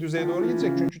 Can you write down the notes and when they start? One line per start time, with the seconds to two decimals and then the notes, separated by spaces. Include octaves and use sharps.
0.17 F3
0.40 E3
0.60 C#3